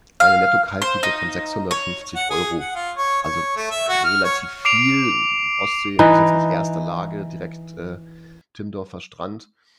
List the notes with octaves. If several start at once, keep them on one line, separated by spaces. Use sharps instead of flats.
F5
C5
D#4
C#5
F#5
G#4
F#5
F4
C#5
C#5
A3
E5
F#4
F6
C#5
D6 C7 D7 F7
E3 D#4 B4